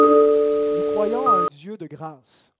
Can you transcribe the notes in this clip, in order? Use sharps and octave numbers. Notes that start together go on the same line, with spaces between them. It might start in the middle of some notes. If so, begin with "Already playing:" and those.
Already playing: D4 A4 D5 D#6
D#6